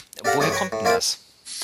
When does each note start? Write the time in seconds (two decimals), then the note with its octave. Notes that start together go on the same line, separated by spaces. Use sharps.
0.25 D4 G4 A4 F5 F#5 A#5
0.40 E2 G2 A4 C#5 D6 D#6
0.52 B4 C#5 G5 A#5
0.72 A2
0.85 A#3 E4 F4 D5 F5 G5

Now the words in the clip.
woher kommt denn das?